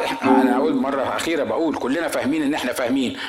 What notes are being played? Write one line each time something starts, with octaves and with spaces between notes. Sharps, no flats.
A#3 C4 C#4 G4 C5 A5